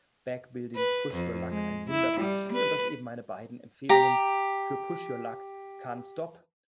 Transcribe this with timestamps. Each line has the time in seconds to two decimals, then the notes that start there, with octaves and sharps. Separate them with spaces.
0.76 B4
1.15 F2
1.50 G#3
1.90 E4
2.21 G3
2.53 B4
3.89 G4 A#5